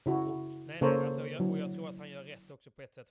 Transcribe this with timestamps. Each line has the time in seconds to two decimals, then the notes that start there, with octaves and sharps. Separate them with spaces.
0.06 C#3 E4 F#4
0.81 C#3 A#3 A4 A#4 C5 C#5
1.39 D3 F#3 E4